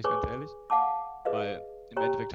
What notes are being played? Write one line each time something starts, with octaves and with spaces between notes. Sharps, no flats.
G#4 B4 C#5 G#5 C#6 D6
F5 F#5 A5 D6
G#4 B4 D#5 F5
G4 C#5 G5 A#5